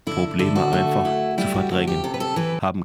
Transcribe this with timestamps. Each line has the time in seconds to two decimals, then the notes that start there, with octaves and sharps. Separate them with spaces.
0.07 D3 E4
0.39 D3 E4
0.55 F#4
0.73 A3
1.05 E4
1.38 G3 E4
1.54 F#4
1.71 D2 F#4
1.87 G4
2.04 C3 A4
2.14 B4
2.20 A4
2.36 E3 B4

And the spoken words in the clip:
Probleme einfach zu verdrängen, haben